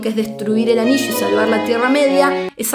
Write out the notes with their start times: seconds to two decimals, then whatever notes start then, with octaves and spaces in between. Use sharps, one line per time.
0.18 C#3
0.49 B2
0.82 A#2 D#5
1.13 G#2 B4
1.45 G#4
1.77 G#4
2.09 F#3 F#4